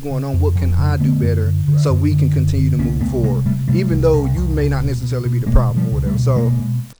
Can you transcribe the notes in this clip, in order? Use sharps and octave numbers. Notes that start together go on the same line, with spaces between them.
C#3
F2
F2
C#3
D3 A3 B3
F#2
D3
D3
F#2
D3
F#2
D3
C2 B3 C#4
C2 A3 B3
C3 G#3 A#3
C3 G3 A3
C3 G3 A3
C2
C2
C2
C#2
B2
B2
B2
B2 G#3 A#3
B2
F3 G3
C#2
G3 A3
B2
B2 G#3 A#3
B2